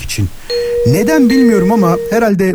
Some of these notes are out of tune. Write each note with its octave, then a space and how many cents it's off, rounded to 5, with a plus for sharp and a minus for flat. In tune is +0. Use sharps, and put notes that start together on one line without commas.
A#4 +40
A#4 -5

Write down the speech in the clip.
için. Neden bilmiyorum ama herhalde